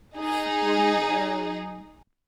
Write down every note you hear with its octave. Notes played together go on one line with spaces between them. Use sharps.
D#4 G#4